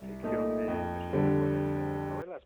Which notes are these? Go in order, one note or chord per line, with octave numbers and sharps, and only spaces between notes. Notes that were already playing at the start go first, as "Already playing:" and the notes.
Already playing: C2
A#2 A3 D#4
F2
D3 G3